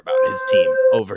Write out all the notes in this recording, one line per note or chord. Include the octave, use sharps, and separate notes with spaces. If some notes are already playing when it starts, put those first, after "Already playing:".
C5